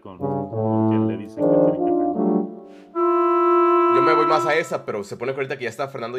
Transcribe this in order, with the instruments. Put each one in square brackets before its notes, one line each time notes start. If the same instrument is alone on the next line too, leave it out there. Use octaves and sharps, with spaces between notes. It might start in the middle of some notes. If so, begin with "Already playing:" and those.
[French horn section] G2 C#3
A2
D#3 F3 D4 G#4 C5
D4 D#4 F4
F#3 G3 A3 D4 F4
[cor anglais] E4 [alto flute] F4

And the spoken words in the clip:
con, con quien le dicen que tiene que firmar? Yo me voy más a esa, pero se pone que ahorita que ya está Fernando